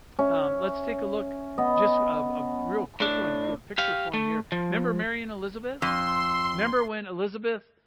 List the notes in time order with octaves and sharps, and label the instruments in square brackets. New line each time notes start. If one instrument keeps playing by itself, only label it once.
[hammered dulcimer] C#4 E5
B3 D#5
[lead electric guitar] A2 D4
G4 F5
A3
F3
[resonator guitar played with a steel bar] F2 [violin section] C6 [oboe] E6